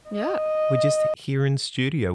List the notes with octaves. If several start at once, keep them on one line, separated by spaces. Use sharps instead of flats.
D#5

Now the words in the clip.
Yeah, We're just here in studio.